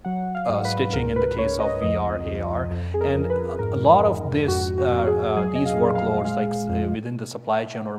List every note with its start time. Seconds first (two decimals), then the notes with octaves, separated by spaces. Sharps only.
0.05 F#3 F#5
0.35 F5
0.49 G#2
0.65 B4
0.93 C#2 A#4
1.16 B4
1.38 C#2 C#5
1.60 D#5
1.82 F2 D#5
2.26 F2
2.71 F2
2.94 G#4
3.01 A#4
3.15 F2
3.30 B4
3.59 G#2 A#4
4.03 G#2
4.48 F2 F#4
4.78 F#4
4.92 F2
5.07 G#4
5.37 F#3 G#4
5.55 D#5
5.66 F5
5.82 A#2
5.95 F5
6.25 G#3 F5
6.69 F2